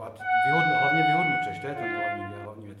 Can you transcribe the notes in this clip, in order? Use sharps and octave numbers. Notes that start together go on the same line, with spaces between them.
F#5
F4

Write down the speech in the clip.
A vyhodno, hlavně vyhodnocuješ, to je ten hlavní, hlavní věc.